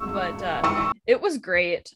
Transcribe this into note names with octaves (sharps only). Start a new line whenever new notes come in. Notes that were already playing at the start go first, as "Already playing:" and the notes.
Already playing: C#6 E6
C#6 E6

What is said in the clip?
But uh it was great.